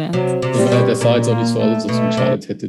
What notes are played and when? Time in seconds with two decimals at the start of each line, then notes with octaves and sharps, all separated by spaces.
0.13 C3 F#3
0.42 C3
0.57 G3
0.72 B2
1.01 A#2
1.31 A#3
1.59 A3
1.89 B2 A3
2.17 C3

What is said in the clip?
wert. Ich meine, der sah jetzt auch nicht so aus, als ob es ihm geschadet hätte,